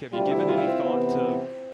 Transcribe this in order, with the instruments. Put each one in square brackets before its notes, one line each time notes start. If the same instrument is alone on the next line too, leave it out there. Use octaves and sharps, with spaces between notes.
[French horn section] D2 C3 G3 [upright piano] F4
[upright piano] E4
F4
E4
C4
[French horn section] C3 E3 B3 [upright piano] C4